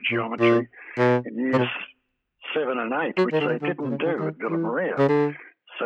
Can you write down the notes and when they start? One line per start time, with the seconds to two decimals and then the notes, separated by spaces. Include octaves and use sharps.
0.11 A#2
0.40 A#2
0.98 B2
1.54 C3
1.58 B2
3.18 F#3
3.32 D#3
3.40 D3
3.48 D#3
3.62 D3
3.84 C3
3.90 C#3
4.06 D3
4.20 D#3
4.49 E3
4.98 C#3
5.09 D3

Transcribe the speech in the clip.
geometry in years seven and eight, which they didn't do at Villa Maria. So